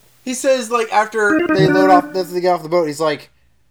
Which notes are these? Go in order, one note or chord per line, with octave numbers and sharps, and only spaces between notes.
D#4
F4
D#4
D#3
D4